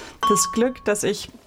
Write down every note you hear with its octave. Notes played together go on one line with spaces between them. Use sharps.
C#6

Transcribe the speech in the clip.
das Glück, dass ich